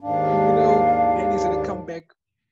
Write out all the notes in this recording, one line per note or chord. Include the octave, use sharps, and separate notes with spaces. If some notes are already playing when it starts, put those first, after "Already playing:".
D#2 G#2 D4 F5